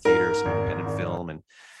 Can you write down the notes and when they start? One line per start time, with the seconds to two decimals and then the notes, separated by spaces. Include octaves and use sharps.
0.05 G#2 A#4
0.45 G#1
0.86 G#1